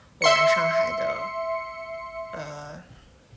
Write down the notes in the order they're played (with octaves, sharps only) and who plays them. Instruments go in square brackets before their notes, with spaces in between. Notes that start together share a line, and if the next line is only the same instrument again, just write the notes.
[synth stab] E5 C6 C#7